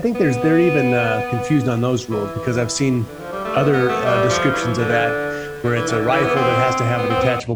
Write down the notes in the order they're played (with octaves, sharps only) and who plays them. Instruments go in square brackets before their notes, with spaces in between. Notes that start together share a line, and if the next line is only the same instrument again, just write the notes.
[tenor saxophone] B3
E3
E3
D3
F3
G3
A3
B3
B3
A3
G3
F3
E3
D3
D3
E3
D3
E3
B3
C4
B3
C4
B3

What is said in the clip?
think there's they're even uh, confused on those rules because I've seen other uh, descriptions of that where it's a rifle that has to have a detachable